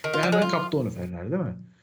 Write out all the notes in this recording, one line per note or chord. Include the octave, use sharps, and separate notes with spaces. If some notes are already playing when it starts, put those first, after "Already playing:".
D#3
F4
G3
G#3
F4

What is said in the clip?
Ve hemen kaptı onu Ferrari değil mi?